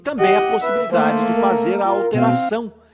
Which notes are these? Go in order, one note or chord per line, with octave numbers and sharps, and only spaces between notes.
G4 D#5 F#5
B4 E5
A3 A#3 C5
A#4
F4
B2 C4 F5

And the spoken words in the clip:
também a possibilidade de fazer a alteração